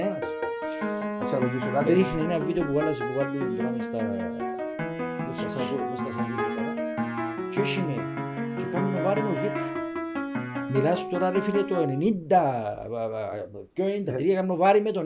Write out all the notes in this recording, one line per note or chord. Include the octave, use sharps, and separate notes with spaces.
D#4
A#4
A#4
D#4
G#3
G#3
B3
B2
G#3
B2
B3
G#3
F#3
C#4
G#4
G#4
C#4
F#3
A#3
A#3
A#3
A#3
F#4
D#4
E3
B3
E3
G#3
B3
F#4
A#2
A#2
G#4
A#3
D#4
A#2
E4
F#3
C#3
C#3
E4
C#3
A#3
F#3
C#3
D#4
C#3
D#4
E4
E4
E4
C#4
B2
C#4
G#3
F#4
C#4
G#3
C#4
F#4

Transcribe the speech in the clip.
κανένας. Να σε ρωτήσω κάτι. Έδειχνε ένα βίντεο που βάλασε που βάλουν τον τώρα μες στα μες στα site του- μες στα site του λίμερα και έχει με και κάνω βάρη με ο γύψος. Μιλάς τώρα ρε φίλε το 90, α, α, α, ποιο 93 κάνω βάρη με τον